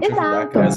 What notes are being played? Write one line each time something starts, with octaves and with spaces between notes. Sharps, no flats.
G#4
C#3 E3 F#4